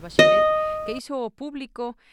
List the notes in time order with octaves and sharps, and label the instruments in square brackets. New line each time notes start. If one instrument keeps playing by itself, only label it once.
[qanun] D#5